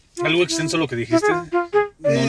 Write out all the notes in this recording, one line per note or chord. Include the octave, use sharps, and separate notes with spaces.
F4
E4
E4
G#4
F4
F4
G#4
D5